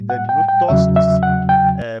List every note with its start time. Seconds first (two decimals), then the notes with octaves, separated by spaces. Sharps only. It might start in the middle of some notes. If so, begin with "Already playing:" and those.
Already playing: A2 G3
0.10 F#5
0.29 G5
0.48 G5
0.69 E2 C#3 F#3 E5
0.96 E5
1.23 F#5
1.49 G5